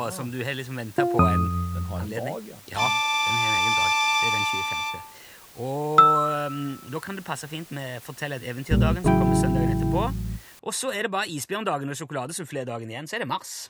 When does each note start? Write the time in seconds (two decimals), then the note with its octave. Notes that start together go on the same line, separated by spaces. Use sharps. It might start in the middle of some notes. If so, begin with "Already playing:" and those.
0.98 F4
1.19 F2 D#6
2.76 A5 D6
5.98 E6
8.71 B1 A#2 G3
9.04 A1 C#3 F#3 E4 G5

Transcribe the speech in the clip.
ja. som du har liksom venta på en Den har en anledning. dag, ja. Ja, den har en egen dag. Det er den 25. Og um, da kan det passe fint med Fortell et eventyrdagen, som kommer søndagen etterpå. Og så er det bare isbjørndagen og sjokoladesuffledagen igjen, så er det mars.